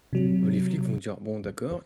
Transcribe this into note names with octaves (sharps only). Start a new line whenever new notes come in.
C3 F#3